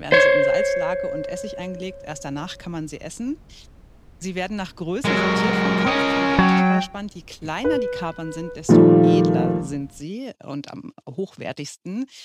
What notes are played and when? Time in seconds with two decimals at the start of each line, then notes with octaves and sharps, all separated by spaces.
0.12 C5 C#5
5.05 F#3 G#3 A#4
5.86 C#4 D#5
6.38 F#3 G5
7.64 B4
8.69 A#2 D#3 F3 G3 A3